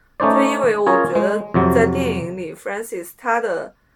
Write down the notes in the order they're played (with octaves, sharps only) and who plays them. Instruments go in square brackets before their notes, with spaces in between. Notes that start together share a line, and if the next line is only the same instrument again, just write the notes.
[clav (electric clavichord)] A3 C#4 D#4 C5 D5
C#4 F4 G#4 A#4 C#5
G#3
F2 C3 F#3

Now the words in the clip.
就因为我觉得在电影里 f r a n c i s 他的